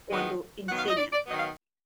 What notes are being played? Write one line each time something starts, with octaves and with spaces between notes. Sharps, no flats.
D#3 G#3 B3
D#3 F#3 B3 F#5
F5
D#5
D5
D5
D#3 F#3 B3 D#5
F5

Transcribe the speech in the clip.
cuando enseñan?